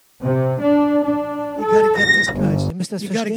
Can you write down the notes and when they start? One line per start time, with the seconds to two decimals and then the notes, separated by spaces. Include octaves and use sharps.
0.23 C3
0.61 D4
1.05 D4
1.61 A4
1.98 A#6
2.33 G1